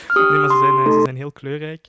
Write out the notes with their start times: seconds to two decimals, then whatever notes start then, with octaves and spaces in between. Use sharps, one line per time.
0.10 F6
0.16 D4 G4 D#6
0.50 C6
0.86 A3 D#4 A4